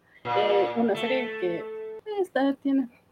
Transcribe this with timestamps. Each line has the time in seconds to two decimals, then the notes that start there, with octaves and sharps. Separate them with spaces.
0.25 A#2
0.95 A3